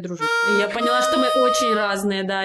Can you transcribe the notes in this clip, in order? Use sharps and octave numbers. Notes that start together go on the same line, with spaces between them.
A#4
D#5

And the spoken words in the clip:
дружить. И я поняла, что мы очень разные, да.